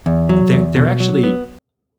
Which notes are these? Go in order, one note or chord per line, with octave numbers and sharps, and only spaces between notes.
E2
F#3
E2
B2
F#3
B3